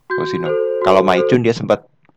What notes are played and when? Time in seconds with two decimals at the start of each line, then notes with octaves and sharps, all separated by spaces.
0.10 F#4 G6
0.46 A4 C5
0.81 F#4
1.16 A4 C5